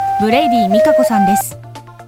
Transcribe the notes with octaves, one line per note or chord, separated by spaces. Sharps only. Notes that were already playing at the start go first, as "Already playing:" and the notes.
Already playing: G5
F5
F5
D#5
G5